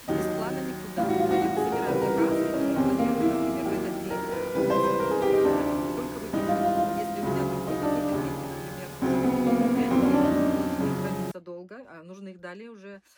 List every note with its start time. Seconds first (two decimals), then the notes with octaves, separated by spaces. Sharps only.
0.08 D#2 D#3 F#3 D#4
0.97 A2 E3 G3 F4
1.08 F#4
1.19 F4
1.31 F#4
1.42 F#4
1.57 G#4
1.72 A#4
1.86 C#2 C3 E3 G3 B4
2.01 A#4
2.17 E4
2.31 D#4
2.53 C#4
2.70 C#4
2.76 E2 C3 D#3 C4
2.99 A#3
3.20 E4
3.65 D#2 D#3 F#3
4.10 A#4
4.32 B4
4.55 C#2 C3 E3 G3 B4
4.70 C5
4.85 B4
5.00 A#4
5.11 G#4
5.22 G4
5.33 D#4
5.44 D2 C3 F3 D4
6.33 G#2 E3 G3 D#4
6.48 F4
6.63 F4
6.78 F4
7.23 D2 C#3 F#3
7.67 D#4
7.83 D4
8.12 D#2 C#3 F3
9.02 D2 C#3 F#3 C4
9.23 B3
9.46 A#3
9.61 A#3
9.76 B3
9.90 F2 D3 F#3 C4
10.02 C#4
10.13 D4
10.24 D#4
10.80 F#2 C#3 F3